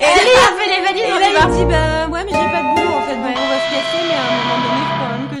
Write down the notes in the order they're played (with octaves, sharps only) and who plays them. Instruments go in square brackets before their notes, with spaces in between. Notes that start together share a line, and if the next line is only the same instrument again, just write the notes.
[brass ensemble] F#3 F#5
C#5 F5
[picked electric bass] A#1 [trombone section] A#2 [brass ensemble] A#4
[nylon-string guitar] D4 D#5 [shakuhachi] A5
[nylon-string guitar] G#4 F5
[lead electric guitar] C#2 E5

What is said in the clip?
Allez, on fait les valises, Et on là, il dit, bah, ouais, mais j'ai pas de boulot, en fait, Ouais. donc on va se casser, mais à un moment donné, il faut quand même que